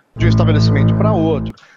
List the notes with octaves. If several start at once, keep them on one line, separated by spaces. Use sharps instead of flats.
A1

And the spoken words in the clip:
de um estabelecimento para outro.